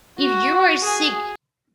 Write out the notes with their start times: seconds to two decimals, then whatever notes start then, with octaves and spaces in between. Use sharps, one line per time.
0.19 F#4
0.83 G#4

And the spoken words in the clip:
if you are sick,